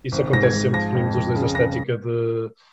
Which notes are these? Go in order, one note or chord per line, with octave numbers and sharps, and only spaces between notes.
G#1
G#2 A#6
G#6
G#2
F3 A#6
F2
F2
C#3
C#3 A#6